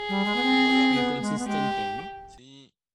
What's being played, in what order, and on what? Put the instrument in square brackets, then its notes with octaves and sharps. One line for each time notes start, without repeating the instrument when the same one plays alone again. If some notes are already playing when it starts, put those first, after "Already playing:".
Already playing: [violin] G#4
[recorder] G3
G#3
B3
C4
C4
B3
G#3
B3
[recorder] G#3 [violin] G4